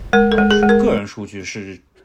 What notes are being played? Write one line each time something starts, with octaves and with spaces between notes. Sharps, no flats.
G#3 A#4
A4
G#3
G#4
G#3
A#4